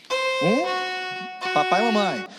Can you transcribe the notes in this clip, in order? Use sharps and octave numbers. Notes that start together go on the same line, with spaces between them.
C5
F#4
F#4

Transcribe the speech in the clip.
Um, papai e mamãe.